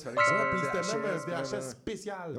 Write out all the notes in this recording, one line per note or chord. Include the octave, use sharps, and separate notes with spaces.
D5 C6 E6 F6 B6 C#7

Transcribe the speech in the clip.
Fallait que tu puis c'était même un VHS, spécial.